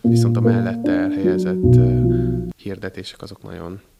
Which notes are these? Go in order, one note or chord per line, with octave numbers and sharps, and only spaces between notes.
A#2
A#3
D4
F#3
B1
F3